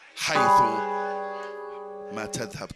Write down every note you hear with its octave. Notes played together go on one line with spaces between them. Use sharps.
G3 G#4 B4 C#5